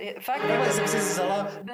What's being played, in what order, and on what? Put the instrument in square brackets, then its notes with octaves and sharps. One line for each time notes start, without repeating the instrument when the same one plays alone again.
[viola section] D#3 G3 G#4